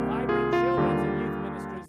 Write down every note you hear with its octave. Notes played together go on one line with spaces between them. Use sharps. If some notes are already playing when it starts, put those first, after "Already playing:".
Already playing: C2 C3 D#3 A#3 G4
F4 G#4
F4
D#2 D3 G3 A#3